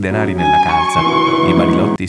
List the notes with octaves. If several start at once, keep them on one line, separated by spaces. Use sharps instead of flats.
F#2 F#3
G#5
C#6
E3
F#3
E3
E3
F#2 F#3
G#2 G#3